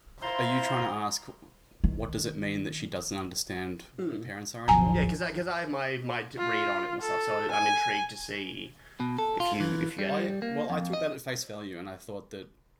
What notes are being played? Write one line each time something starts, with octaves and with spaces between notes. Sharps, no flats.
E4 F4 C5 A#5
D#3
D1 G1 F3 F#3 G#5 A#5
F4
A4
G#5
B2
A4
F4
E3
G3
A#3
F2
D#5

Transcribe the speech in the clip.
are you trying to ask what does it mean that she doesn't understand who her parents are anymore? yeah, because because I have my my read on it and stuff, so I'm intrigued to see if you if you had. I a- well, I took that at face value, and I thought that